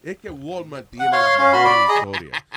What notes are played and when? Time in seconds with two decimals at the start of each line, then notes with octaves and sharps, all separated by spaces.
1.00 F#5
1.13 C#5 F5 C6
1.39 C#4 F5
1.53 F#4 B5 C6
1.64 D5 B5
1.89 G#4 D#5 A#5